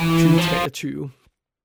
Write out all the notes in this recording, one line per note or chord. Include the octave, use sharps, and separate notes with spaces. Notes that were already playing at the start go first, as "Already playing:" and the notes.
Already playing: E3
F3